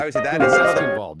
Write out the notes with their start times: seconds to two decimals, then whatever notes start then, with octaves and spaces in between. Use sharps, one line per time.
0.15 D#5
0.40 C#4 G4 C5 F5
0.53 F5
0.65 D#5
0.76 C#5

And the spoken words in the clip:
I would say that the is risk some of the- involved.